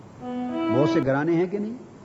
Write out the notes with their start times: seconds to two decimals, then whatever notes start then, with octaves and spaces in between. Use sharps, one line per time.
0.21 B3
0.52 E4